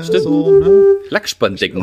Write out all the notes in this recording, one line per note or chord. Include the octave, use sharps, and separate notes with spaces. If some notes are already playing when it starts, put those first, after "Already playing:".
A4
D4
G4
G4